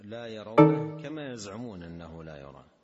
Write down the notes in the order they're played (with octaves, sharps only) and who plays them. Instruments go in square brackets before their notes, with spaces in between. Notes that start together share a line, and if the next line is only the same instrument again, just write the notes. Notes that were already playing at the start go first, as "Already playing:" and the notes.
[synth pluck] D#3 D#4 A4 D5